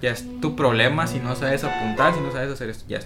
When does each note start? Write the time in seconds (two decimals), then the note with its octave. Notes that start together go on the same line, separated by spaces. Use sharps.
0.11 B3
0.55 A#2 C#5
0.96 B3
1.63 A2 F4 F#4 G#4 F#5 A5
1.97 C3 G#3 B4 C5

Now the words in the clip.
ya es tu problema si no sabes apuntar, si no sabes hacer esto, ya es